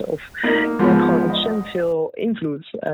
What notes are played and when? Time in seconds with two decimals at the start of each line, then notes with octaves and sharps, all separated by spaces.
0.43 A#3 D#4
0.79 G#2 F3 G#3 B3
1.30 D#5